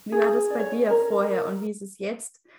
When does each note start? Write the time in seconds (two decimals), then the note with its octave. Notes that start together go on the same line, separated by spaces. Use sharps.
0.12 G#4
0.50 D5
0.59 C#5
0.90 A#4